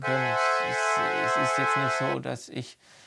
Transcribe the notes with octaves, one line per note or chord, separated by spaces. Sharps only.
A4 C5 E5 F#5 G#5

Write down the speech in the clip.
können. Es ist, es ist jetzt nicht so, dass ich